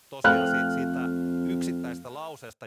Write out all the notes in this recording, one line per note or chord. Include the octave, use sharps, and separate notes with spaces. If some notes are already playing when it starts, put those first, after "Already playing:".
F2 A3 C4 A4 F5 F6 F#6